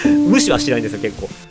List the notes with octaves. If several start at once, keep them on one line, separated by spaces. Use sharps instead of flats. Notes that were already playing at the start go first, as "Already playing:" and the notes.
D4